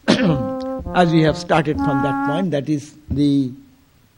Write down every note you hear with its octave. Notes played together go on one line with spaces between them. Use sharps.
C4
F3
C#4